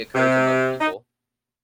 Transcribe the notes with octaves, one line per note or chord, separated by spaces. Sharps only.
C3
D#4